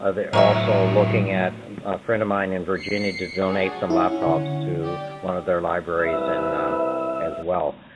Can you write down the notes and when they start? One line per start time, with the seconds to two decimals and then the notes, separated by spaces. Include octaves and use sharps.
0.33 A2 F#3 A#4 C#5 E5
2.78 C7 C#7
3.44 D4 F#4 G#4
3.90 C#4 E4 F#5
4.26 D3
4.82 G4 D5
5.99 C2 B4 E5